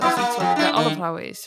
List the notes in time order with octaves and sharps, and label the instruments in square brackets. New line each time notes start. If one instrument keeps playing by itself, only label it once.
[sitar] B3 E4
A#3
F2
D4 E4
D#3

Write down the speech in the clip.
als iets wat bij alle vrouwen is.